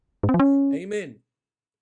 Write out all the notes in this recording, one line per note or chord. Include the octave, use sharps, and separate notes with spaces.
G#2
C4
F3
C#4